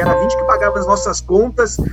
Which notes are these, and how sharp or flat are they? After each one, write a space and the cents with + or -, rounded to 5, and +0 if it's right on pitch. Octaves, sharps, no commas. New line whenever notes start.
C5 +15 A5 +15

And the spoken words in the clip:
era a Vind que pagava as nossas contas.